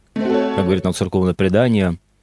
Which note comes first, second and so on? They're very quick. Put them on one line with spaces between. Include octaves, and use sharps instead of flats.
A3 C4 F#4 A4 C#5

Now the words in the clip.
как говорит нам церковное предание,